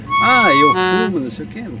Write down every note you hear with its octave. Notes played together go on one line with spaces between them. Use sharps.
C#6
F#3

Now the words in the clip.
Ah, eu fumo, não sei o quê.